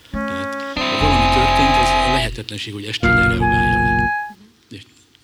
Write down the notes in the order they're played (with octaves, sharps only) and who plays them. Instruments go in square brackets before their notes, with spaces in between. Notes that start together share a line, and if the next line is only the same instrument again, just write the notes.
[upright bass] A3 [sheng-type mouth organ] C#4
[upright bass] G3 [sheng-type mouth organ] C4 D#6 [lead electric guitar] D4 E4
[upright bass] F1 [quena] G#5
[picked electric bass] F#1 B1 A#2 [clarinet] F5
[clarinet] G#5